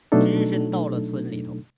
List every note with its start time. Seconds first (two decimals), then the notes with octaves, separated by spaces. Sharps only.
0.12 B2 F#3 A3 D4 D#4 A4